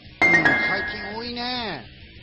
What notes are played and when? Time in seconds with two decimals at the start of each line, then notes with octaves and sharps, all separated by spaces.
0.22 C7
0.34 A#6
0.45 G#6